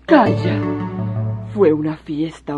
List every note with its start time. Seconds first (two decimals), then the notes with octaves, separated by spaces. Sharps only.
0.08 F#3 D5
0.26 A2 A4
0.44 A2 D4
0.62 F#3
0.80 F#3
0.98 A2
1.16 A2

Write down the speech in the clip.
calla. Fue una fiesta